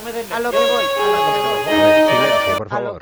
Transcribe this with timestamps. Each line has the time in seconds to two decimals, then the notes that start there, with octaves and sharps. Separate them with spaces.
0.54 C#5
0.98 G#4
1.68 D#4 D#5
2.07 D5